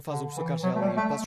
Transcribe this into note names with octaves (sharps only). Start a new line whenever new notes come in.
D3
E3
F#3
A3
G3
A3